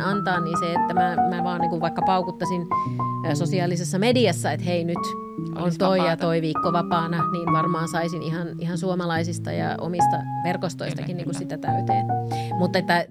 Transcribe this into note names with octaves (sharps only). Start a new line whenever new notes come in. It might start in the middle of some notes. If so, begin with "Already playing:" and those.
Already playing: D#3 E3
E6
G3 D#6
D#6
A#3 A5
F#5
A#3 F#5
G5
A#3 G#5
G5
A#3 G#5
A#5
F#3 B5
C6
B2
C6
D3
D3
A#2
G3
A3 C#6
E3
C#4
C#4
D#6
G3 D6
D#6
E3
D#6
D#3 C#6
D#3
E3
E3
A2
A3
C3 G#5
C3
D3
C#4
A#2 G5
G5
A#3 F#5
G5
G3 G#5